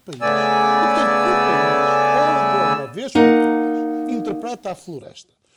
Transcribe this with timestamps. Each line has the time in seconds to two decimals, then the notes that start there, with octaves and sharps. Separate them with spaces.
0.21 C#3 A3 B3 D5 G#5 E6
3.15 A#3 D#4 F#5